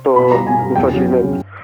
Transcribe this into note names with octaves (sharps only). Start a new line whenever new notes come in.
B2 B5
G3 B3 A#5
B2 G#5
G3 B3
E2 G5
C#3 F#3
E2
C#3 F#3